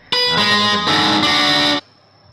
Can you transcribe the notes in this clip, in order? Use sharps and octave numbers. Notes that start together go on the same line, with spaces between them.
B4
G#3
G#2 D3
D4 F#4